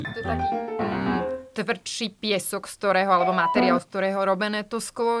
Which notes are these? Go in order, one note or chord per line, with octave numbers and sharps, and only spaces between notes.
A6
G4
G5
A#3
A4
A#1
C2
E2
C4
G4 E5 F#5
B5
B3 G4 A4 E5 F5